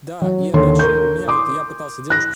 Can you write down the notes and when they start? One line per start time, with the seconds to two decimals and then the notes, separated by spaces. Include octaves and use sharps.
0.22 F#3
0.54 D#2 D3 A4 C#5 C6
0.79 A#4 C#6 G6
1.28 C6 D6 D#6
2.10 F#6 A#6